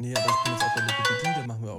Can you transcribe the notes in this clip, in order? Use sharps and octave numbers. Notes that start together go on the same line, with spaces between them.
E5
C6
E4
G#5
G6
C#4
B4
G5